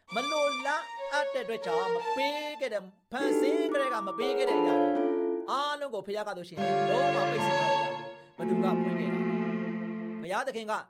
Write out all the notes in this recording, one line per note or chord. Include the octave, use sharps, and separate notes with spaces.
D6
A#5
C#5
A#4
A5
D4 D#4 F#4 G4 A4 B4
E4 D6
G#4 A#4 B4 C#5 F#5
D4 F4 A4 C5 A5 B5
D4 C#5 F5 G#6
C#4 E4 F4 A4
D3 G3 F4 C#5 F5
A#3 C#5 A5 A#5
F3 A3 A#3 F#4 G#5